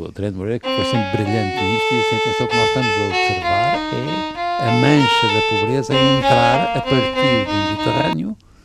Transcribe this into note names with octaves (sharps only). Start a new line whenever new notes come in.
C4
C#4
F#4
A4
A4
A4
F#4
F4
D#4
D#4
F4
A4
A#4
A4
C4
C#4
A#3
C4
C4
D#4
D#4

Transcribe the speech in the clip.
O Adriano Moreira, que foi sempre brilhante nisto, dizia assim, atenção, o que nós estamos a observar é a mancha da pobreza a entrar a partir do Mediterrâneo